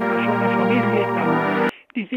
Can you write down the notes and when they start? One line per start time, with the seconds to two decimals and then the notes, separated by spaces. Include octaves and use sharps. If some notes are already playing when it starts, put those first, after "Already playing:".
Already playing: A#2 G3 A#3 A#4
0.20 A#4
1.16 E3 G3 B3 D4 A#4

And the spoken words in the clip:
una sola familia y tal. Dice,